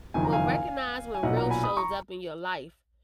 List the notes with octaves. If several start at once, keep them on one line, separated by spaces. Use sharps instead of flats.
F#1 F2 D#3 G#5
A#5
F5 G#5
G#5
B1 A#2 D#5 F#5
F#5 A#5
G#5 B5
B5 D#6
A#5 C#6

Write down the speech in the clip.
But recognize when real shows up in your life,